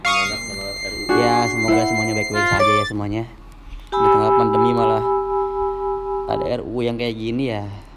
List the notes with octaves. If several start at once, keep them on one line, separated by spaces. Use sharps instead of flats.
F5 C#6 D#6
C7
D4 F#4 G#4
E4 C5 F#5
F4
C#5 D6 A6
G4 G#5 B5 E6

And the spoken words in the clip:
Menolak menolak RUU ya semoga semuanya baik-baik saja ya semuanya. Di tengah pandemi malah ada RUU yang kayak gini ya.